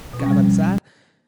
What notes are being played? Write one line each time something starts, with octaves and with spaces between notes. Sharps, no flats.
B2
C#4
G3
F3